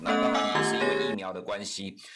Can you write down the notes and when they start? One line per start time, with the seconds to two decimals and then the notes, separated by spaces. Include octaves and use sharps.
0.07 A3 B3 C#4 A4 D#5 F#6
0.34 D#5 F#5 G#5 D6 E6
0.55 D#3 A3 F4 G4 G#6 G7
0.80 G4 G#4 C#5 G#5 A#6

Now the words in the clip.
那当然也是因为疫苗的关系